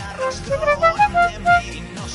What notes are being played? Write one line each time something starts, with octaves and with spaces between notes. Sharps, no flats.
C5
C#5
D#5
D5
E5
G#5
F5
F5